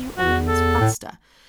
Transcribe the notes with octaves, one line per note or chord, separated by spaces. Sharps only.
E2 F#4
A4
A2